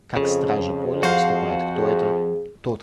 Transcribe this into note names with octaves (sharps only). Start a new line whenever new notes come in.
F2 C#3 G#4
F3 F#4 C5 F5 F#5
G#4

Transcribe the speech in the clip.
как стражи поля, обступают. Кто это? Тот,